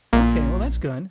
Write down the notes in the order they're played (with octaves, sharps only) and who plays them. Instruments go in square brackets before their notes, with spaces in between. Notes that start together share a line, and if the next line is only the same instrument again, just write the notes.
[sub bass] A#1 [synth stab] A#2